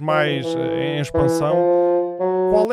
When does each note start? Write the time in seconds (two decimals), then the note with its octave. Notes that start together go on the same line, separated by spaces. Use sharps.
0.08 F3
0.26 E3
0.43 E3
1.14 E3
1.50 F3
2.20 F#3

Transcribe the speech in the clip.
mais em expansão. Qual